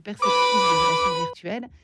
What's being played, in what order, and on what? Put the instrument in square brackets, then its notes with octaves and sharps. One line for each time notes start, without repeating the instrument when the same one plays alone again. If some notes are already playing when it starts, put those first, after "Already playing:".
[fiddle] B4 B5 [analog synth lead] D6